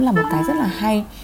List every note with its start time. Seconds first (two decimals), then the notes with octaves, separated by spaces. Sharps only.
0.16 A4
0.23 D4
0.30 E4